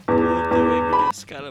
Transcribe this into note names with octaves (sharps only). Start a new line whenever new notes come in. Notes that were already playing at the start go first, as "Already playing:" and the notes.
E2
E2
B5